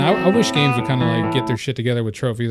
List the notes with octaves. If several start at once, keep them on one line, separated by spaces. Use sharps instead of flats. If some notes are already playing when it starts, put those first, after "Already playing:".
Already playing: F#3
C4
A2
B3
A2
E3
A2